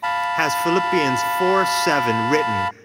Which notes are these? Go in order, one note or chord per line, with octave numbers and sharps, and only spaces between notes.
F5 A5 B5